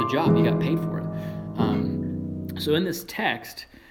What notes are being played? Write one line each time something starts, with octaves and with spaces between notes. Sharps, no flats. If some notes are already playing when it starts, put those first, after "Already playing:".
Already playing: C6 D6
G#1 G#2 E3 G#3
F#1 F#2 D#3 G#3 B3